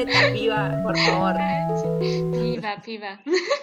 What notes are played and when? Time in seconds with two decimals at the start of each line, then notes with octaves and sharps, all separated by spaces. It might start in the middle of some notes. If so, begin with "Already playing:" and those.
Already playing: C#4
0.08 B4
0.14 B2
0.24 B4
0.41 C#4
0.57 D3 E5
0.73 E5
0.79 F#3
0.89 E3 E4
1.05 G#5
1.21 F#3 E5
1.36 G#5
1.52 E3 E5
1.69 A4
1.85 E3 B4
2.01 F#4
2.17 F#4
2.33 B4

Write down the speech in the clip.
esta piba, por favor. Piba, piba.